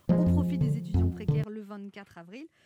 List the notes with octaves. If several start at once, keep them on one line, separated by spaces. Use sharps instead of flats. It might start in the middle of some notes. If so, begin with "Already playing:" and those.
F3 G#3
F2
D3
F2
D3